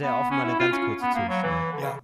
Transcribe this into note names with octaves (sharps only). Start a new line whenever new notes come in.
B3
C#4
E4
F4
C#4
B3
A#3
F#3
E3
D3
C#3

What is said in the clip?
er offenbar eine ganz kurze Zündschnur. Ja,